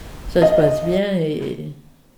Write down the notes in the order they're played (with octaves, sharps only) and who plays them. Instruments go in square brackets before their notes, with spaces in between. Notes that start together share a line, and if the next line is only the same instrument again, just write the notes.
[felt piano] D#5